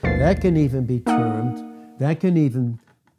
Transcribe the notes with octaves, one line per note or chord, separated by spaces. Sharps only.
A1 D#2 B2 F3 A6 C7
A#3 D#4 F#5 D#6